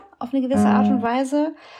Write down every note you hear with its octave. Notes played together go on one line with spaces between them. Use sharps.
G#2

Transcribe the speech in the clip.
auf eine gewisse Art und Weise.